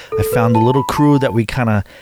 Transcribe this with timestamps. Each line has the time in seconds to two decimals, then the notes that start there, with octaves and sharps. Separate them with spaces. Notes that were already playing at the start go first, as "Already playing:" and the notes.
0.12 A4
0.33 B4
0.55 A5
0.76 B5
0.96 A5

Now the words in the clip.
I found a little crew that we kind of